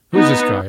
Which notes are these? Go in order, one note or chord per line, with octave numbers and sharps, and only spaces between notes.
B3 D#4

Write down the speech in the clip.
Who's this guy?